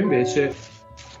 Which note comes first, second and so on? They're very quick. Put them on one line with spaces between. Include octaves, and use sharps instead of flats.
F#4 C#5 F#5 D4 D5